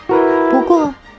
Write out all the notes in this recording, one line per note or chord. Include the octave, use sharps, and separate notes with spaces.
E4 F#4 A#4 B4